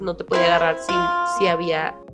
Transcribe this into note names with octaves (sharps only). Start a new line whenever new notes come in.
C4 E4
F4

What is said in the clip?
no te podía agarrar si, si había